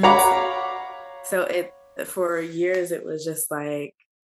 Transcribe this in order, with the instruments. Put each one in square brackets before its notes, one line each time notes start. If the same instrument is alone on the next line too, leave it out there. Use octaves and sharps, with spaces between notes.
[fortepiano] C#5 F5 F#5 A#5 B5 D6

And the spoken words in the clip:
skin suit? So it for years it was just like